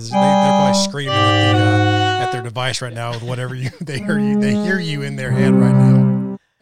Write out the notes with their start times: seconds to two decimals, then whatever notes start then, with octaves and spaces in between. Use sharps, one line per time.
0.13 G3 G#4 G5
1.07 G#2 G4 D5
1.53 F#4 F#5
3.99 G#3
5.26 C3 G3